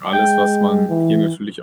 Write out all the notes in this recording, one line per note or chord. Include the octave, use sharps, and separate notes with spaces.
G#3 G5
E3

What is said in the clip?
alles, was man hier natürlich